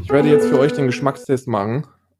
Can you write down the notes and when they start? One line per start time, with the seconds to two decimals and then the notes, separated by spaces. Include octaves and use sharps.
0.09 G#4
0.20 B3
0.31 A4
0.41 B3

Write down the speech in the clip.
Ich werde jetzt für euch den Geschmackstest machen.